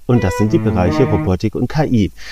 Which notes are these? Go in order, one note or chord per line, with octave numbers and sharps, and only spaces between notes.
B4
A2
D#3